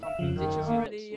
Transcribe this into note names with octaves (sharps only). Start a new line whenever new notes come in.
E5 F5
F2 C#3 F3
F#2 D#3
A#3